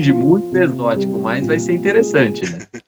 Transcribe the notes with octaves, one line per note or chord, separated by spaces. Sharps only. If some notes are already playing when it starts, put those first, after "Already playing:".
Already playing: F3
F4
C3
G3
A#2
G#3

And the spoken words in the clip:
de muito exótico, mas vai ser interessante, né?